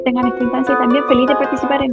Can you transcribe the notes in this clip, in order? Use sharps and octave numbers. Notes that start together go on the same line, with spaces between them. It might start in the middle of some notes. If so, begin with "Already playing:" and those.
F#4
B4
B3
D5
D#6
G#3
C5
B3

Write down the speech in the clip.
tengan esta instancia y también feliz de participar en